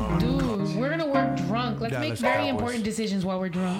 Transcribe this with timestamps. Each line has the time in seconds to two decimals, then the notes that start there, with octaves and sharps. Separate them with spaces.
0.10 D#3 F3
0.59 D#3
1.14 C#2 C4 D4 F5 C6
2.23 C5 C#5 D#5 F#5 A#5 B5